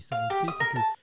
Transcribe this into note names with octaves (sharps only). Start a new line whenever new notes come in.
F5
G4
D#6
A#4
A5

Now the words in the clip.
ça on le sait, c'est que